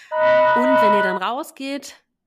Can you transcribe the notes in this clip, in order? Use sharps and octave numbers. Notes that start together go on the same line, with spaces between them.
D#5 A#5 B5 F#6